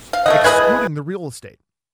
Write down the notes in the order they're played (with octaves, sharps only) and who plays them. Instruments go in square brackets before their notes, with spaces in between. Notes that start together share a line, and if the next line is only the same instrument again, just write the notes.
[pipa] F5
[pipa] A3 A#3 F#5 [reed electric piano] D#5
[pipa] E3 G#3 D#5 [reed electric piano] B4 F#6 G#6